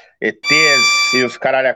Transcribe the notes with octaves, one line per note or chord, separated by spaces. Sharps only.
D6